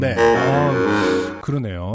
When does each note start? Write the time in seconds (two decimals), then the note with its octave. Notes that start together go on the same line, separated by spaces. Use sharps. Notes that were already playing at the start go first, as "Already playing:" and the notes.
0.17 A#2
0.35 F#2
0.51 F2
0.68 F#2
0.86 G#2
1.02 F#2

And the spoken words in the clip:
네. 아, 그러네요.